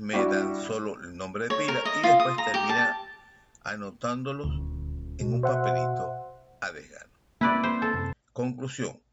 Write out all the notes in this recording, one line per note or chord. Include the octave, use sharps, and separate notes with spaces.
G3 D4 E4 F#4 G4
C#5
A#4
D#5
F4
D#6
A#5
G4
A5
D#1 D2
B2
C5 E5 F#5
A#3 C4 E4 B4 D5
C5
A4
F#2 C3